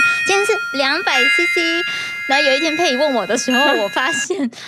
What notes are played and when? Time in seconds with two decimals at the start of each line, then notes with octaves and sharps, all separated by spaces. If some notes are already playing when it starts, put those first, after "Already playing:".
Already playing: F6 A#6 D#7
1.13 G#6 C7 F7
2.32 G#6 D#7
3.50 G#6 F7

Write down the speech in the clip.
今天是两百 CC。然后有一天佩仪问我的时候，我发现